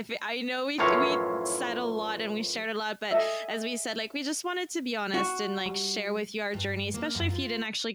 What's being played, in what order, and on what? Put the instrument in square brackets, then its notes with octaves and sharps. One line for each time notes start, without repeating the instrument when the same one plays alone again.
[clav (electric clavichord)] F#2 A2 E3 F3 C#5 F5
[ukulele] G#4 A4 D#5 E5
[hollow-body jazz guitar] F#4
[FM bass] G3
[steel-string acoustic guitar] G2
A#3
F#2
F4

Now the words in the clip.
f- I know we we said a lot and we shared a lot, but as we said, like we just wanted to be honest and like share with you our journey, especially if you didn't actually